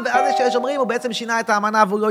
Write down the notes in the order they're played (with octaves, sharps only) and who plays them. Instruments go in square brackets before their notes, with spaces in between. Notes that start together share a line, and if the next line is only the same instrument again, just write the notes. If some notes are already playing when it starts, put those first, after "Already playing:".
[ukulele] G4 D#5 F#5 G5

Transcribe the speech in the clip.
ואז יש שיש אומרים, הוא בעצם שינה את האמנה והוא לא